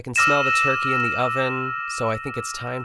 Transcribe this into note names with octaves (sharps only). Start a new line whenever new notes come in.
D6 E6 F6 A#6 D#7 E7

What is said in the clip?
can smell the turkey in the oven, so I think it's time